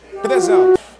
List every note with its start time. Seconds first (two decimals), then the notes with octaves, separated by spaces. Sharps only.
0.12 G4
0.32 F#4
0.40 F4
0.47 F#4